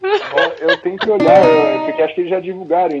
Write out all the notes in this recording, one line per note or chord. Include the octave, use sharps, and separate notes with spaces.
D4
F3
G3
D#4